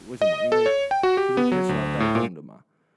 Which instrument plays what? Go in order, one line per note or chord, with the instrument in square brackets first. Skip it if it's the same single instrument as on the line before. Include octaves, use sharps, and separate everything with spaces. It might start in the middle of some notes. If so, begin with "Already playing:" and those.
[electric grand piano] D#5
A4
C#5
G5
F#4
G4
B3
F#3
D2
A2
A#2